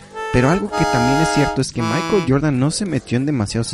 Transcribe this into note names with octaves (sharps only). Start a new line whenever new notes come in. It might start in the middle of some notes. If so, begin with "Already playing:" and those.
A4
D#4 G#4 F5
E3